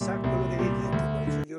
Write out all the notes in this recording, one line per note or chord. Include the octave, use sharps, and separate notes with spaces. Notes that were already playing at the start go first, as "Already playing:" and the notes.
Already playing: C2 A#2 G3 E5
C2
A#2 G3
D2
D3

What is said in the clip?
exacto lo que dices que por eso yo